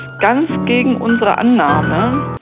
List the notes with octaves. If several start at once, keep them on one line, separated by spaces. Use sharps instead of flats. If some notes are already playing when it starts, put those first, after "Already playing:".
Already playing: C3 F6
F#6
F#2 D3 F#3
F#6
E2 B2 F#3 G6
F#6
E6
D6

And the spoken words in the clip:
ganz gegen unsere Annahme